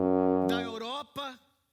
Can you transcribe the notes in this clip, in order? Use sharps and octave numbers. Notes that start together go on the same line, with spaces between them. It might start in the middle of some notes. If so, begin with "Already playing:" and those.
Already playing: F#2